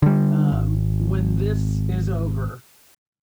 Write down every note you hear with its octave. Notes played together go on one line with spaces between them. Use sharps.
D3 G3
G#1